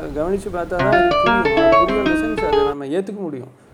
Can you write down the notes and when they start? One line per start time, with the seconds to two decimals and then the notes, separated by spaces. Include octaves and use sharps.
0.79 C3
0.92 F4
1.11 D5
1.26 A#3
1.45 A4
1.57 E4
1.72 C#5
1.88 C4
2.06 D#4
2.37 A4
2.52 G#4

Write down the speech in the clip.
கவனித்து பார்த்தா தான் இது புரியும். புரியும் இந்த சென்ஸ் அதை நம்ம ஏற்றுக்க முடியும்.